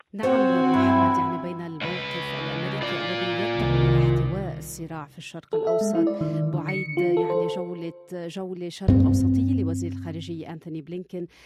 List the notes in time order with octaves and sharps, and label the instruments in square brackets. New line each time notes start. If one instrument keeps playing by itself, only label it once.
[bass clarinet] C4 [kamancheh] F#4 G#5 [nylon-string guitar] C5 C#5
[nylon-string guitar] G2 [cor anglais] E4
[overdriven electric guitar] C#2 B4
F4 D5
[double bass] C2 D#3
[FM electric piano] A4
E5
G#3
E4
D5
D#3
D3
C#7
F4
A4
C5
[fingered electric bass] G2 C4